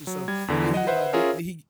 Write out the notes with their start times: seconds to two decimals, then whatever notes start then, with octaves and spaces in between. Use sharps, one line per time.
0.07 F#3
0.28 G3 G#6
0.48 E2 D3 E3
0.74 D#5 F#5
0.87 B4 C5 E5 F#5
1.13 C#4 F4 G#4 A#4 C#5 E5